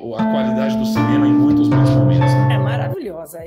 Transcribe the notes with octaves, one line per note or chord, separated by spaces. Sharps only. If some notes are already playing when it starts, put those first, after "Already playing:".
A3
A#2 D4
A2 C3
C#5 A5